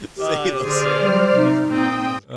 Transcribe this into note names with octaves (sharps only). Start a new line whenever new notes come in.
G4
D3 G#4 C5 D5 F6
F#3 G3
C3 D#4
A#2 C4 G5 D#6